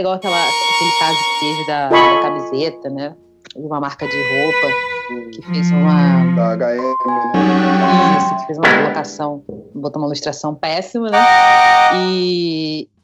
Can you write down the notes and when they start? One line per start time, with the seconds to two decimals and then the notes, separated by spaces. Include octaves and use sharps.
0.25 A#4 C#6
1.91 F4 A4 D#5 G#5 B5 C#6
4.03 B4
5.46 F3
6.79 C6
7.08 G#5
7.34 F#3 G3 C#4 D#4 A4
7.59 G5 F#6
7.81 E5 G5 C6
8.63 D3 G3 G#3 A#3 B3 E4
11.13 D#5 F#5 G5 A#5 D6